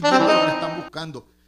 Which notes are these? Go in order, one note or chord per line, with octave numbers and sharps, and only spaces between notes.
D4
C4
E3
D#4